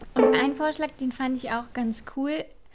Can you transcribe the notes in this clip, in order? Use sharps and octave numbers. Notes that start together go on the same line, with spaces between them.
C4 A4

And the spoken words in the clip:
Und ein Vorschlag, den fand ich auch ganz cool.